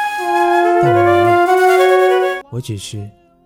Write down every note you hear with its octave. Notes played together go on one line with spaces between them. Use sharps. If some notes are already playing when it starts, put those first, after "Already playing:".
Already playing: G#5
F4
A4
A4
B4
C#5
D5
F5
F#4 F#5
F#5
F5
C#5
C#5
C#5
B4
C#5